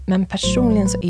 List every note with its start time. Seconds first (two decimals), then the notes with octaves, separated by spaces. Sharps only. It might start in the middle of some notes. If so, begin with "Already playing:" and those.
Already playing: C2
0.43 A1 A2 F#3 C5
0.57 D5
0.71 C5
0.86 B4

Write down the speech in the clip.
men personligen så är